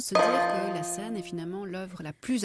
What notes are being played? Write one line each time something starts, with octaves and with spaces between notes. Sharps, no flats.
F3 D#5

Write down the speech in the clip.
se dire que la scène est finalement l'œuvre la plus